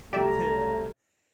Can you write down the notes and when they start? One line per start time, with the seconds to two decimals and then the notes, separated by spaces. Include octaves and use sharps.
0.13 C2 F#3 A3 G4 D5 E5 A#5